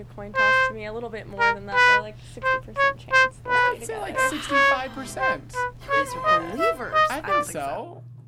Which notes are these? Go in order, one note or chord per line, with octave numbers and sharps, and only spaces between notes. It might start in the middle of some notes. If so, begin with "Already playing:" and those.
C5
A#4
B4
C5
C#5
C5
B4
C5
C#5
C5
B4
C#5
D#5
E5
D#5
D5